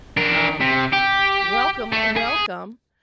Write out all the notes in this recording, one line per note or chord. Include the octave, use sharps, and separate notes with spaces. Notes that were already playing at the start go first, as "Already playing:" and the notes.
D4 A#4
C3
G4
A3
G#4